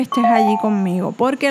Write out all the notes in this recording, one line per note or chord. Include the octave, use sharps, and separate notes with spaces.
C#6
F5
G5
A5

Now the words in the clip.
estés allí conmigo, porque